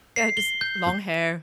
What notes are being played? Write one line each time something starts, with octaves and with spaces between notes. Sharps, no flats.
C7
G7
G6